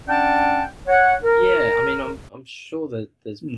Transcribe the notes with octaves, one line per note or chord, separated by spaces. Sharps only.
C#4 D4 D5 F#5 G5 A5
C#5 F#5
A#4